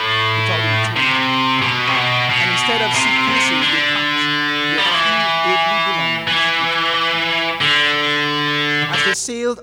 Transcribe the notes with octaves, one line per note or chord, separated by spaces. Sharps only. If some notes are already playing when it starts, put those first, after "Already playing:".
Already playing: A2
C3
B2
C3
B2
B2
C3
C3
D3
G3
F3
E3
E3
D3
D3